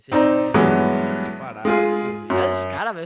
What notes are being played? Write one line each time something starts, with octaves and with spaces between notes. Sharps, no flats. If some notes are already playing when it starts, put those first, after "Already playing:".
C4 D#4 D5 A#5
G2 E3 F#3 G#3 B3
G#3 F4 G#4
F#2